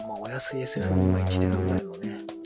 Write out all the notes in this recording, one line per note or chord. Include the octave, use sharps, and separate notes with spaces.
F#2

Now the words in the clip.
安い SSD 今1テラぐらいのね、